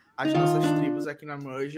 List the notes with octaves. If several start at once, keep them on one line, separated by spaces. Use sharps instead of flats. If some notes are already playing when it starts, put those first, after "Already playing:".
D#4
D#3 F4
D4